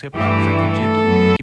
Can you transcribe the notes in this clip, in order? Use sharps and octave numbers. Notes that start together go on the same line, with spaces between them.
G2 E3 A3 G4
A4
F#2 F#3 B3